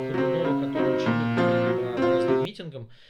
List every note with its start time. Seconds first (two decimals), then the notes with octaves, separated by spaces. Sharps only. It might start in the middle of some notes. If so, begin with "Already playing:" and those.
Already playing: C3
0.14 F#3 C4
0.44 C#3
0.75 F#3 C4 D#4
1.06 A#2
1.37 F3 C4 F4
1.67 F#3
1.97 C4 F4
2.28 C3